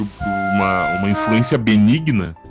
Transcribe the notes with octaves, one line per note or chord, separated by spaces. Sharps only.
F5
D#4